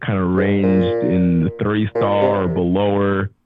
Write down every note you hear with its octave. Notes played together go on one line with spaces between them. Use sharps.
G#2
A#2
A#2
C3